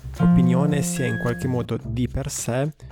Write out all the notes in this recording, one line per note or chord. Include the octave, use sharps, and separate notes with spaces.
F3
G#6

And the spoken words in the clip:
opinione sia in qualche modo di per sé